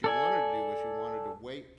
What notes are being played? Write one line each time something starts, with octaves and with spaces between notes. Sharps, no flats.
A4 D5 G#5